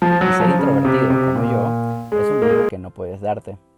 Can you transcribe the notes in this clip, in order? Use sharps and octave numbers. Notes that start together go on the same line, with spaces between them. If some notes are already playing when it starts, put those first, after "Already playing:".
F3
F#3
F3
C#3
C3
C3
A#2
G#3
A#3
G#3